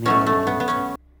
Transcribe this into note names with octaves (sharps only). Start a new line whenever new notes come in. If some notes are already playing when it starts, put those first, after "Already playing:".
B2 F#3 A3 C#4
A3
B3
B3
C#4